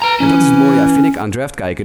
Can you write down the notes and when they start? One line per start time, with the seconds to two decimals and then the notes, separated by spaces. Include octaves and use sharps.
0.02 B4 A#5
0.20 E3 C#4